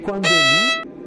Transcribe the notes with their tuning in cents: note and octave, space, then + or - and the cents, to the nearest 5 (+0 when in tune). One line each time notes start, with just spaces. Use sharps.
E5 -15